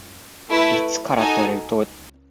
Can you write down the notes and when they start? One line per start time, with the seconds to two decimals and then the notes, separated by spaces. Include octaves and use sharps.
0.51 A3 E4 B4
1.16 D#4 F#4 A4 D#5 G#5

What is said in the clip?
いつからって言われると、